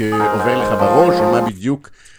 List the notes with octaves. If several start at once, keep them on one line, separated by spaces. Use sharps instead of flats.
G#4
G#2 A#4
G#2
G#2
F3
F3
F3